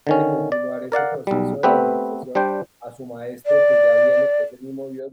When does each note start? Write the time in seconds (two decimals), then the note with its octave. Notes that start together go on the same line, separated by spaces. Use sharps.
0.07 D3 D#3 C#4
0.52 D5
0.92 A#4 D5 F5 F#5
1.27 B1 G3
1.63 A3 B3 C4 G4 B4
2.35 G3 D4 C5 G5
3.46 D5